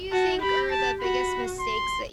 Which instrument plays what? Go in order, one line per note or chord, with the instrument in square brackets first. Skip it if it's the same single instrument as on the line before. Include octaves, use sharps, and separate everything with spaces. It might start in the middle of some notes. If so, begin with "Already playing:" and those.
[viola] F#4 [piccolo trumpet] A5
[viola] G4 [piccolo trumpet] B5
[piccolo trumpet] A5
[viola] F#4 [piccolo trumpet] B5
[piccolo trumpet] C6